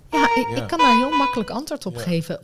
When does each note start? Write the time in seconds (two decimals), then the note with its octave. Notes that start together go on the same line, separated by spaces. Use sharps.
0.13 A#4
0.79 B4
1.12 B4